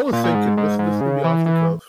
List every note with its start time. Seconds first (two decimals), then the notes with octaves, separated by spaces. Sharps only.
0.13 A#2
0.24 A#2
0.35 G#2
0.57 G#2
0.79 G#2
1.01 C#3
1.24 E3
1.46 E3